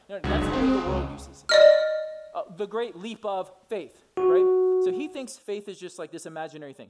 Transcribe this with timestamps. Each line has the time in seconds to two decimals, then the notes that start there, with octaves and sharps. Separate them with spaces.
0.24 C#2 D3 G3 F#4
0.41 F#1 B2 G#3
0.53 C4
0.86 C#2
1.49 D5 D#5 F6
4.17 F#4